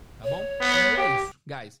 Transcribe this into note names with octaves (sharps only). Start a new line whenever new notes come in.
C#5
B3
G4